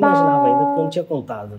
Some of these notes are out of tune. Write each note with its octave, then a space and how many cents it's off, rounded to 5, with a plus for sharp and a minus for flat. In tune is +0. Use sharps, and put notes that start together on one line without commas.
C#4 +40